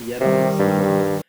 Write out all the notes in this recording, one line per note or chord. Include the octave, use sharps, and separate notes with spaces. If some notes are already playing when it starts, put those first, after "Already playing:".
C3 D#3 G3
G2